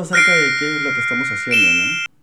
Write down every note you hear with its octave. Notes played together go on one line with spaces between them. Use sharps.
F6 F#6 A#6 C7 D7
D7 E7 G7